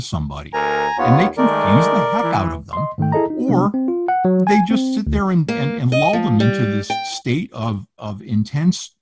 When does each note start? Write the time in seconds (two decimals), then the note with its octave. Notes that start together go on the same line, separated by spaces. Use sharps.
0.54 D2 A#4 G#5 A#5
0.98 D#2 B3 F4 C#5
1.37 D#3 G#3 A3 A#4 D5
2.23 E3
2.73 D#5 C6
2.98 G#2 D#3 A3 G5
3.12 E4 G#4 A4 D#5 A#5
3.30 D#4
3.48 C3 G3 B3 D4
3.74 C4
3.88 F4
4.08 F#5
4.25 F#3
4.47 G#5
4.71 C4
5.07 D2
5.48 A#3
5.92 D#5
6.13 F3
6.40 G3
6.90 G5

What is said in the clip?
somebody. And they confuse the heck out of them, or they just sit there and, and, and lull them into this state of, of intense